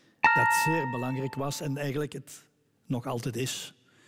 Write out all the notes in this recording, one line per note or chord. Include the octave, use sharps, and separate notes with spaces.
A5 A#5 F6